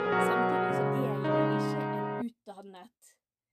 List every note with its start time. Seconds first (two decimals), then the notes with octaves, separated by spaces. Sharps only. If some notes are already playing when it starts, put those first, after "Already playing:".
Already playing: B2 F#3 G#4 A#4 B4
0.12 B2 F#3 F#4
0.68 C#3 G#3
1.24 C#3 G#3 D#4